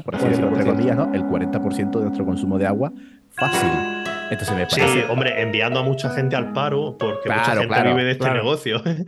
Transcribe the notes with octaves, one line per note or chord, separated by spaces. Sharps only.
G#3 B3 C#4
F4 F#5 G#6 E7 F#7
G#2 G3 F#4 B4
E5
B3
A#3 D4 A4 D#7
E5
A#4
E5
B3
G#2
C#5
F#5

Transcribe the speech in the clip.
por así decirlo, entre comillas, ¿no? El 40% de nuestro consumo de agua fácil. Entonces me parece. Sí, hombre, enviando a mucha gente al paro, porque mucha gente vive de este negocio.